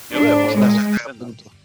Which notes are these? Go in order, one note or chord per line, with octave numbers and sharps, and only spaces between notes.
D4
G#3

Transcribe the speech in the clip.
Yo creo que puso No.